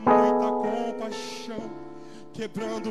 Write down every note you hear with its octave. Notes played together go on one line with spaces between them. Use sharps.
B3 G#4 A4 D#5